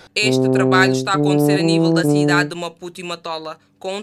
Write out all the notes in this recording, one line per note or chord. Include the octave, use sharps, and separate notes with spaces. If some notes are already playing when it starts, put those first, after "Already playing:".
C3
D3
E3
D3